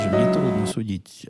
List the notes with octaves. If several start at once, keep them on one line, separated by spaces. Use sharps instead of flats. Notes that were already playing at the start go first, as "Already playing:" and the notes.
Already playing: C#2 E5
F#3 D#5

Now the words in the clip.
же, мне трудно судить,